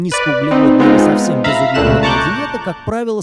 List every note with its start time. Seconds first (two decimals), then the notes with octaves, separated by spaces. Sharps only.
0.12 B4 D5
0.51 C4 D#4
0.80 G#3 B3 C4 D#4 F4
1.44 E5 F5 A#5 B5
1.74 C#2 A#2 A3 F#6 E7
2.03 A5 A#5 C#6 D6 F#6 G6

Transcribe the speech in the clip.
низкоуглеводная или совсем безуглеводная диета, как правило,